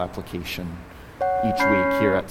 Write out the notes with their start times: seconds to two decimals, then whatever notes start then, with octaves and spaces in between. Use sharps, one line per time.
1.21 C#5 F#5
1.60 C#4 B5 G6 C7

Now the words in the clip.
application each week here at